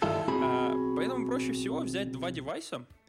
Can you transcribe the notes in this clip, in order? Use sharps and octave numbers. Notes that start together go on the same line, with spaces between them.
G2 D#3 G3 E4 F4 A4
B1 C4 F#4 G#4 B5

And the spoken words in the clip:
А, поэтому проще всего взять два девайса,